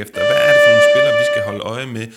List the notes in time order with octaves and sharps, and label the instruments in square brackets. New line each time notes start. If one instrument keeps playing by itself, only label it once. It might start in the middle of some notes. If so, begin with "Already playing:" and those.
[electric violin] D5